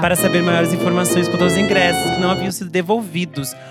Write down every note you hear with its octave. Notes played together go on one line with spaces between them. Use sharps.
B2 G#3 C#4 E4 D#5
B2 G#3 C#4 E4 D5
A2 F3 A#3 D5
A2 F3 A#3 D#5
F2 C#3 F#3 A3 E5
F2 C#3 F#3 A3 F#5
E1 E2 C3 F3
C3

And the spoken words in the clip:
para saber maiores informações quanto aos ingressos que não haviam sido devolvidos